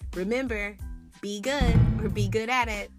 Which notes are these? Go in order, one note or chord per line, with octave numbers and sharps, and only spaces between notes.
G#3
D#3
A2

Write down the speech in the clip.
Remember, be good or be good at it.